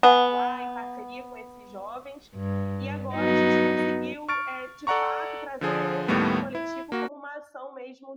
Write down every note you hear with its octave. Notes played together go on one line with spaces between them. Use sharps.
B3 F#5 G#5
G2
F#3 B3 D#4
C#6 F6 A6 D7
A4 D5 F#5 A#5 C#6
D3 F3 G#4
D#2 A2 D#3 G3 A3 B3
E4
A#3 F#4